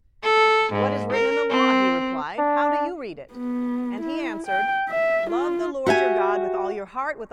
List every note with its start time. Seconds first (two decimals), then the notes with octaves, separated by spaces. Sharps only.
0.23 A4
0.73 G#2
1.13 A#4
1.50 C4
2.38 D4
3.33 B3
4.01 E4
4.47 G5
4.90 E5
5.30 F4
5.86 F#4 G4 E5 G#5